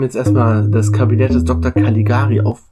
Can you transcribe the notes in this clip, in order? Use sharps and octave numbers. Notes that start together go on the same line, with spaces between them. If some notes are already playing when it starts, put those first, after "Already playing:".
G#2
E2
G#2